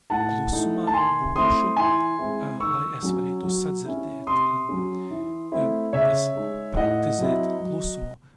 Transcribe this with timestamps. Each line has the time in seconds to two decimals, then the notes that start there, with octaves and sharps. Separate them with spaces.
0.10 A2 F#5 A5
0.52 E3 A3 D#4
0.87 A5
0.94 D#3 G#5 C6
1.36 A3 C4 E4 C6 D#6
1.77 E3 G#5 C6
2.19 G#3 C4 E4
2.60 D#3 C#6 E6
3.02 F#3 C#4
3.43 F#3
3.85 C#4 E4
4.27 C3 C6 D#6
4.69 F#3 C#4
5.11 E3
5.52 A3 C4 E4
5.93 C#3 C#5 E5
6.35 G#3 D#4
6.76 A2 D#5 F#5
7.18 F#3 C4 E4
7.60 F#3